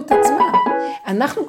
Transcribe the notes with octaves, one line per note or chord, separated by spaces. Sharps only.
E4 G#4 B4 G#5
G#5
B5
B5
C#4 E4 B4 G#5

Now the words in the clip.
את עצמם. אנחנו